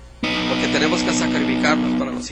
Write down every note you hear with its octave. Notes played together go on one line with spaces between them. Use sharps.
B3 D#4